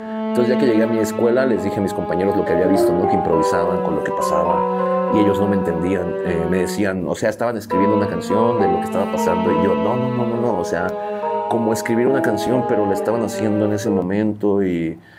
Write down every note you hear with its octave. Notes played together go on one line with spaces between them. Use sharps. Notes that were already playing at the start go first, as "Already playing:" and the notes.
Already playing: A3
G#3
D5
D#5
D4 D5
F4 F5
G4 G5
G3 B4 B5
F#3
G3
B5
F#3 C5 C6
A#5
B4 B5
C5 C6
B4 B5
G3
F#3
A3 B4 B5
A#3
A#3 B4 B5
A3 G4 G5
A#4 A#5
B4 B5
G#3
A#4 A#5
G#3 E4 E5
A#4
G3 A4
A#4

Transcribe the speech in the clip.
Entonces ya que llegué a mi escuela les dije a mis compañeros lo que había visto, ¿no? Que improvisaban con lo que pasaba y ellos no me entendían. Eh, me decían, o sea, estaban escribiendo una canción de lo que estaba pasando y yo, no, no, no, no, no, o sea, como escribir una canción, pero la estaban haciendo en ese momento y,